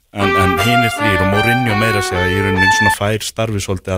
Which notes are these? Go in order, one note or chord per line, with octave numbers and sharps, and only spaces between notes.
G4
F5
D4
G5
F#4
A4
A5